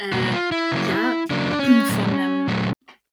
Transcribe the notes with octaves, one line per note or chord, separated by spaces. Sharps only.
B2 G3 A#3 F#4
F#4
F4
E4
C#3 F#3 A#3
C#3 F#3 A#3 D4
C#4
A#2 F#3 A3
A#2 F#3 A3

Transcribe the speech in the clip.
äh, ja von einem,